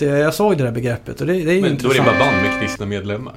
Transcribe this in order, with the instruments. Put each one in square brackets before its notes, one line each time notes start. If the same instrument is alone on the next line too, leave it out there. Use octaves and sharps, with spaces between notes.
[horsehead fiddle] C4 D5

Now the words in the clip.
Jag, jag såg det där begreppet och det, det är ju Men då är det intressant. bara band med kristna medlemmar.